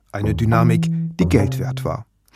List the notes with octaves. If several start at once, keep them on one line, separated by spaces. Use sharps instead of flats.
D#2
E3
F2
C3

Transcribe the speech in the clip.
Eine Dynamik, die Geld wert war.